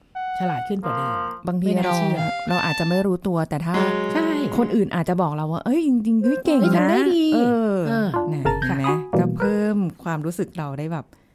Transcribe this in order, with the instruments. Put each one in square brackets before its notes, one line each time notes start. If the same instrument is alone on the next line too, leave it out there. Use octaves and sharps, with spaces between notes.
[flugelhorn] F#5
[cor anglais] F3 [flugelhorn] A#3
[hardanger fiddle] G4
F5
A5
[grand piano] F#3 G#3
[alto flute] C5
C4
[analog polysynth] G3 F6
[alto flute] D5 [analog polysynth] C6
[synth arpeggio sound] D4 F4
G1 C#3 A#4 A5 A#5 A6
G6 G#6 A#6
F#4 G#5 B5 D#6
B2 E3 G3 A#3
A#4 B4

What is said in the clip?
ฉลาดขึ้นกว่าเดิมบางทีไม่น่าเราเชื่อเราอาจจะไม่รู้ตัวแต่ถ้าใช่คนอื่นอาจจะบอกเราว่า เอ้ยจริงๆเฮ้ยเก่งเฮ้ยนะทำได้ดีเออเออนะเห็นค่ะไหมก็เพิ่มความรู้สึกเราได้แบบ